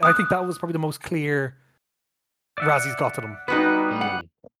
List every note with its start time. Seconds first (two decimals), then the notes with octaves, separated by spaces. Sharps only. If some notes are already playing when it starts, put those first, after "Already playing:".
0.03 D#6 F#6
2.58 D5 E5 F#5
3.48 G3 B3 D#4 F#4 B4
4.01 F#5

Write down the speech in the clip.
I think that was probably the most clear Rassie's got to them. Mm,